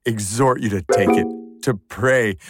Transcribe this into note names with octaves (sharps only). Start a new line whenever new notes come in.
G4 A4 B4 C5 F5
A#3 E4 G4 G#4 F#5 D7